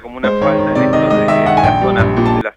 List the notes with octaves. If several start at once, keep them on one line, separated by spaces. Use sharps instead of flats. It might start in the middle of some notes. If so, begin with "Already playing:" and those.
G#3 C5
D#3 C#5
D#3
C3 D5
D#3 D#5
G#3 D#5
D#3 E5
D#3 F#5
G#5
A#1 G5
G3
A#1
A#2
A5